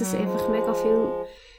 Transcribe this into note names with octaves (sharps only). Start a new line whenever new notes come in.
F3 G#3